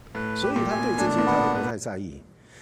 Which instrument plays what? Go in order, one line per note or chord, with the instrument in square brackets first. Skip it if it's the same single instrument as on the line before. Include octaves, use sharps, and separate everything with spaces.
[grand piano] A2 [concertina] B4
[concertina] G4
[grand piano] A#2
[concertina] G#5
[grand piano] B2
[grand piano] A2 [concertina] D4
[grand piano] A#2
[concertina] B3
[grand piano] B2
[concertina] B4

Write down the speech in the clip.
所以他对这些他都不太在意，